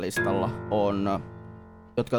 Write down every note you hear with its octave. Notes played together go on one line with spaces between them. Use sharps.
F1 A2 E3 F4 G#6